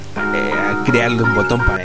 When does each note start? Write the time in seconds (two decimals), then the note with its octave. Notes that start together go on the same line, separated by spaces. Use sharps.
0.16 G#3 D#4 F#4 A#4
0.52 G#3 D#4 F#4 A#4
0.88 F#3 C#4 A#4
1.24 F#3 C#4 A#4
1.60 F#3 C#4 A#4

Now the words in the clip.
eh, crearle un botón para